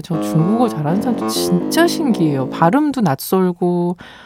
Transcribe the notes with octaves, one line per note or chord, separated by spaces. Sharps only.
G#2
A2
F#1
A2
F2
G#1
B1
A1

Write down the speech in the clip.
저 중국어 잘하는 사람도 진짜 신기해요. 발음도 낯설고,